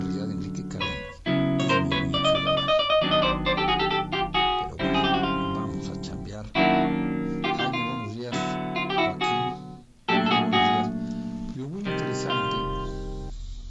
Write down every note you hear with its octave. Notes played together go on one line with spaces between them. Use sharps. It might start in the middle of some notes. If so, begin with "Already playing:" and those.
Already playing: F#2 D3 F#3
B4 C#5
C#3 F#3 B3 E4
C#5
A#4 C5
B4 C#5
D5
D#5
D5
D#5
D5
D#5
D5
D#5
D#3 F#3 B3 D4 D5
D#5
C5 D5
C5 D5
G4 A4
F#4 G#4
G4 A4
G4 A4
F4 G4
F#4 G#4
F#2 D3 G3 C4 E4
G#4
G4
F#4
F4
F#2 D#3 F#3 A#3 D4 E4 F#4
F4 G4
F4 G4
F4
D3 F#3 B3 E4
F4
G4
E4 F#4
F#4 G#4
A#2 F#3 A3 D4 G4 A4
A4
F#4 G#4
F#4 G#4
C3 D#3 G3
F4